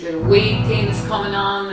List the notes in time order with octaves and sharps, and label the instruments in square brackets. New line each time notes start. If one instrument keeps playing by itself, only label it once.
[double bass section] A1 B2 E3 F#3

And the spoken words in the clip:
bit of weight gain is coming on,